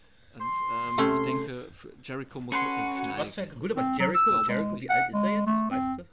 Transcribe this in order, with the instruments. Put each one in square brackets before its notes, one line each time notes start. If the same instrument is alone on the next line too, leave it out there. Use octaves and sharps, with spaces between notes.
[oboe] C6
[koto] C3 A3 C#4
[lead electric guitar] C#4 [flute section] F#4 F#5 [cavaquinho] A4 B4 C6
[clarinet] C4
F#3
E6
G#3
F#5
G#3
A3
C4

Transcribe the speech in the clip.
und ähm, ich denke, für Jericho muss mit einem Knall. Was wäre Gut, aber Jericho, glaube Jericho, wie alt ist er jetzt? Weißt du das?